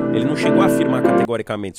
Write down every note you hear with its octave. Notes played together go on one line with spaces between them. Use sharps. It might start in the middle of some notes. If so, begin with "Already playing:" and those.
Already playing: C3 E3 A3 D4
C3 E3 A3 D4
A#2 G3 C4 F4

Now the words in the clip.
Ele não chegou a afirmar categoricamente.